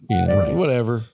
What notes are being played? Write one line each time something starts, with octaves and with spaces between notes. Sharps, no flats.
F#5
D5